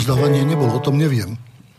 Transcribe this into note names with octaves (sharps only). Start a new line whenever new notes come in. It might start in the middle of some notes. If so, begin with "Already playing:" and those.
D3 E3 A3